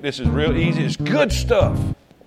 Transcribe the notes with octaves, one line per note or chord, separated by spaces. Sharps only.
D#2 D3 A#3
E1 A#1 C#3 B3
D3 E3 G#3 B3
D3
B1
E1 G2 C3 D#3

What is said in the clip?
This is real easy. It's good stuff.